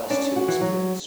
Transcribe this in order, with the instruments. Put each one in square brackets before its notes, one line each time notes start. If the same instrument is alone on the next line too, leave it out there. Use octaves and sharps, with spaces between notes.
[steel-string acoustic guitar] C#4 [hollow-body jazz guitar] D4
[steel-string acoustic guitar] F#4
[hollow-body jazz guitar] E3
[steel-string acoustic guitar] F#3